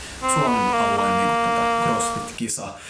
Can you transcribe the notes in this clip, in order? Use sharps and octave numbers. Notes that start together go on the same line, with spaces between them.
C4
B3
A#3
A#3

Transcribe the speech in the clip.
Suomen alueen niin kuin, tota, CrossFit-kisa.